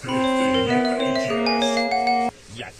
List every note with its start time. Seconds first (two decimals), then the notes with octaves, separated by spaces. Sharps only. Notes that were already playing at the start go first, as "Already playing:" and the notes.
0.09 C4 B5
0.24 C#5
0.39 C#5
0.54 A#4
0.69 B3 E5
0.85 E5
1.00 C4 C#5
1.16 E5
1.30 A#3 G#4
1.46 G#5
1.62 C#5
1.77 F5
1.91 A#3 F#5
2.07 F#5